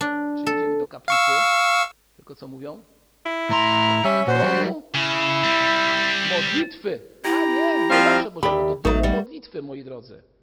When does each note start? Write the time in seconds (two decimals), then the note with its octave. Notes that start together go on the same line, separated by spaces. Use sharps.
0.01 D4
0.47 A4
1.08 F5 C#6 E6
3.26 E4
3.50 A2 A#5 C6
4.04 G3 C#4 E5
4.27 A#2 F#4 C5
4.42 F#3 G3
4.94 C#3 E4
5.44 G3 C4
7.25 E4 G4 A#5
7.90 F3 G3 C4 F5
8.43 D#2 G4 D5 E5 B5
8.85 A1 F#3 A3 D#4
9.03 G3 F#4